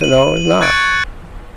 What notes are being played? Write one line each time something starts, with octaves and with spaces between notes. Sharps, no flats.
D#7 F#7
F#7
C#6 F#6 G#6 A6 C#7 D7